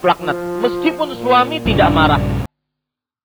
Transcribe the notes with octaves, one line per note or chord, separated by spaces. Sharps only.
F3
A#2
A#1 G2 C#3 D4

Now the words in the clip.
laknat meskipun suami tidak marah.